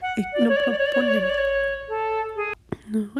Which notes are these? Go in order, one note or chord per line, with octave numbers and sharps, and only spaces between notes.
F#5
D5
C#5
D5
C#5
D5
C#5
D5
C#5
D5
C#5
D5
C#5
D5
C#5
A4
G#4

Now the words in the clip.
no proponen. ¿no?